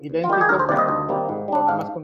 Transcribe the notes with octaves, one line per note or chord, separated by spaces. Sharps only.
D#2
F4
D#3 G3 G4
G#4
D2 A#4
C5
C3 D#3 G3 A#3 D5
D#5
D2
C3 D#3 G3 A#3
G#2
G3 D4
G#2 F5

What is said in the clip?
idéntico, pero, pero nada más con